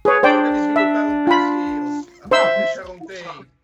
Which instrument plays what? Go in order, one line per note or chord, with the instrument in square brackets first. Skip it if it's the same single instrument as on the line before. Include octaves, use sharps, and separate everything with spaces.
[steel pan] G#4 C#5 [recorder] B4
[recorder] D4 [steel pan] C5 D5 G5
[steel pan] E5
F4 B5
[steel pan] C5 C6 E6 [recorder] E5